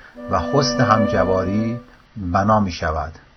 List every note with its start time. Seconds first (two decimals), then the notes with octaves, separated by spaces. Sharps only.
0.17 B3 D5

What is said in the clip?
و حسن همجواری بنا می شود.